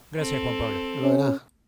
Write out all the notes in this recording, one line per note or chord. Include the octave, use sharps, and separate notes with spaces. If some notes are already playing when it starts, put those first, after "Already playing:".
C4 A4
C#4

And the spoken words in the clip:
Gracias Juan Pablo. No, de nada.